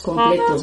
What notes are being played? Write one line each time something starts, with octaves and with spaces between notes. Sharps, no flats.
A#3
A#4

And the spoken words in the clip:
completos,